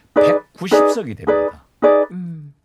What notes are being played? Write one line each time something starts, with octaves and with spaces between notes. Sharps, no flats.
D#4 G#4 B4 D5
D#4 G#4 B4 D5
D#4 G#4 B4 D5
D#4 G#4 B4 D5